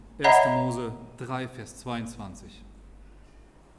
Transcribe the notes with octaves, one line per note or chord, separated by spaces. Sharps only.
C#5 D#5 E5 F#5 A#5 B5